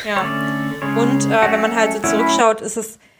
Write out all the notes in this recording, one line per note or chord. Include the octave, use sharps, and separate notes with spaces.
C#5
D3 A3 C#4 D5
C#3 G#3 C#4 C#5
F#3 A3 C#4 F#4
A4
F#3 A3 C#4 E4
E4